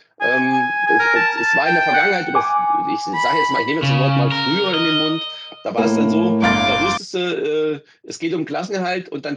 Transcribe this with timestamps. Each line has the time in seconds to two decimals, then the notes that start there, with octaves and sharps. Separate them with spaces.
0.21 G#5
0.53 G#5
0.87 G#5
0.99 A#4
1.15 A5
1.37 A5
1.66 G5
1.94 F#5
2.35 G#5 D6
3.15 B5
3.83 C#3
4.32 A#4
4.74 D#5
5.78 A2 A#3
6.42 G1 F5 C6 D6 A6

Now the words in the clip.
Ähm, es war in der Vergangenheit, oder ich sage jetzt mal, ich nehme das Wort mal früher in den Mund, da war es dann so, da wusstest du, äh, es geht um Klassenerhalt und dann